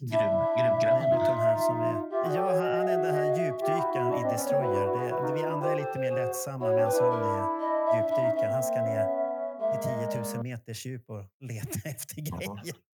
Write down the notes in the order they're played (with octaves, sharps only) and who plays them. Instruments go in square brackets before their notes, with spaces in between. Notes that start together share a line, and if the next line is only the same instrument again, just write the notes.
[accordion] D4 E4 [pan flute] E5
[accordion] D#4 F4
[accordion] F4 G4 [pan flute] E5
[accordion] F#4 G#4 [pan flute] D5
[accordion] G4 A4
[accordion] F#4 G#4 [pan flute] C#5
[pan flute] D#5
F5
E5
D5
D#5
F5
E5
[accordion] F4 G4 [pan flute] E5
[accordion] E4 F#4
E4 F#4
[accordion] D4 E4 [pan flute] D#5
[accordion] C4 D4 [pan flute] D5
[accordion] B3 C#4
[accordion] A#3 C4 [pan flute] C#5
[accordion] E4 F#4 [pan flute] B4
[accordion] D4 E4
E4 F#4
F#4 G#4
E4 F#4
D#4 F4
D#4 F4
D4 E4
[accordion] F4 G4 [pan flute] C5
[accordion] G4 A4
F#4 G#4
[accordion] E4 F#4 [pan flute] C#5
[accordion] C4 D4
[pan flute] B4
[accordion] D4 E4
[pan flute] A#4
D#5
E5
[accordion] D4 E4 [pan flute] E5
[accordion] C#4 D#4
[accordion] B3 C#4 [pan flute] E5
[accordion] A#3 C4
A#3 C4
B3 C#4
[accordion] G#3 A#3 [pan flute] E5
[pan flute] D#5
D5